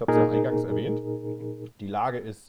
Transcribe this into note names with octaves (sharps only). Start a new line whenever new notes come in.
A#2 D#4 G#4 A#4